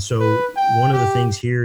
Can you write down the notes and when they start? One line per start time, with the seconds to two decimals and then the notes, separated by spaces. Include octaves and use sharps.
0.20 B4
0.56 G5
0.93 G4